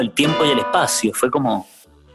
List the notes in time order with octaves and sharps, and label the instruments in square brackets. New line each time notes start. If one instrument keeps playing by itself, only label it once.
[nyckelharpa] B3 [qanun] D5 F5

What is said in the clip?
El tiempo y el espacio, fue como